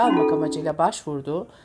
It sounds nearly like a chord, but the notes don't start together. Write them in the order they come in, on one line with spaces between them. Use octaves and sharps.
D#4 C#4 F#4 F4 A4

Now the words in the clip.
almak amacıyla başvurduğu,